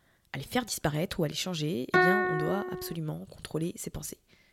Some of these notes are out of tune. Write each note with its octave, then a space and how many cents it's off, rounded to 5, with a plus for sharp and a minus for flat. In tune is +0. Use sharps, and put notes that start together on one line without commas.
F#4 -20